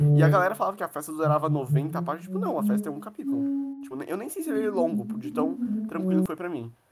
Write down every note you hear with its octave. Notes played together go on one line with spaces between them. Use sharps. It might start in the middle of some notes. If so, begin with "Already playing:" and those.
Already playing: D3
D3
D3
D3
F3
F#3
G#3
C#4
C#4
B3
B3
G#3
A3
D4
B3
C#4
B3
G#3
A3
F#3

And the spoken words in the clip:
E a galera falava que a festa durava 90 páginas, tipo, não, a festa é um capítulo. Tipo, eu nem sei se ele é longo, de tão tranquilo foi pra mim.